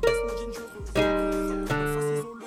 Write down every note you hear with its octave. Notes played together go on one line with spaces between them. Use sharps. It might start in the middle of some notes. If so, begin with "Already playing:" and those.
A#4 D5
G3 D#4 G#4
D3 D4